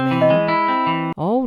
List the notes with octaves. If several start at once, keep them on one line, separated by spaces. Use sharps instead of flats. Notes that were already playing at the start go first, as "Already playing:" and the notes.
Already playing: C4
E3
D#5
G#3
E4
C4
E3